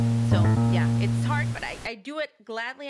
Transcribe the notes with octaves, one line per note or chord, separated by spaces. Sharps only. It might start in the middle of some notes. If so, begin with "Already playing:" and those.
Already playing: A#2
G#2
A2
A#2